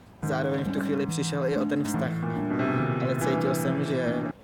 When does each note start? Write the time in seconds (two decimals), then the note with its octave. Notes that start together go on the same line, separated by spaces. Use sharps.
0.23 G#2 D#3
0.66 G3 A#3 C#4
1.08 E3
1.51 A3 D4
1.85 G#2
1.94 A2 E3
2.23 A#2
2.36 G3 B3 D4
2.50 B2
2.59 C3
2.68 B2
2.79 A#2 D#3
3.21 E3 G3 A#3 D4
3.65 F3
4.07 A#3 D4